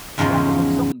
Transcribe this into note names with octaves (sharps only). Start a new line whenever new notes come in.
E2 G#2 C#3 F3 C#4